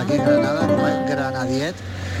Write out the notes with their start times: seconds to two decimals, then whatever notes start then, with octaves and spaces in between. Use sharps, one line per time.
0.09 D4
0.18 C4
0.26 D4
0.37 E4
0.44 D4
0.60 G2 F3 C4
0.68 D4
0.77 C4